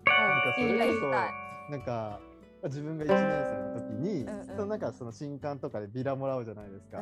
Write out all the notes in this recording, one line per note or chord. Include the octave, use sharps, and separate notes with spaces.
C#5 D5 F#5
G3 C4